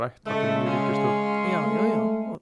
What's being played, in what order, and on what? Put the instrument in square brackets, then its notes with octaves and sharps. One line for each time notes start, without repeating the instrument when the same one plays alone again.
[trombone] C#3 [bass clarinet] G#3 [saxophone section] A3
[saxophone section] C#4 F4 G#4
[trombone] A3